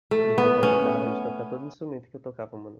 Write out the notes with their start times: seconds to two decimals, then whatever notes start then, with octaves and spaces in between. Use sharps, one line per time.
0.11 A3
0.38 B3
0.63 C#4